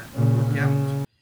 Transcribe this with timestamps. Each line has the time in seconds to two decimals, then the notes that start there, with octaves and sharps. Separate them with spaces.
0.14 A#2 C#3
0.56 C#3